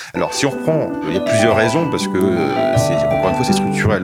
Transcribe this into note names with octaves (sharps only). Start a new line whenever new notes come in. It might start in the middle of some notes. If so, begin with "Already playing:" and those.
B4 A5
G4
B3
E3
D4
B3
D5
E3 E5
G5
E2
A5
B4 B5
D4
G3
A2
D4 G5
G5
B3 E5
D3 D5
D2 E5
D4 G5
A5
B3
G5
G3
D3